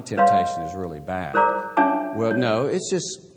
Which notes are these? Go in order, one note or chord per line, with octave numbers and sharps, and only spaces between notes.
B4 C#5 D#5 F5 C6
A#4 C5 D5 A#5 D6
C#4 D4 C#5 E5 A5 D6
C#5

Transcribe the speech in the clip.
temptation is really bad. Well, no, it's just